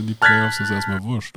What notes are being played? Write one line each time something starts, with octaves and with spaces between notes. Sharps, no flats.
A5 F6 F#6 G#6 A6 B6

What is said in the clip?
in die Playoffs, ist erstmal wurscht.